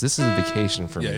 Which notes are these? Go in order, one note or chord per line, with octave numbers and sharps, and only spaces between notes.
E4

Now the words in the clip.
This is a vacation for yeah, me.